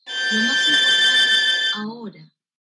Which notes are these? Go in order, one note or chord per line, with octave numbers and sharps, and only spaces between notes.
G6 A6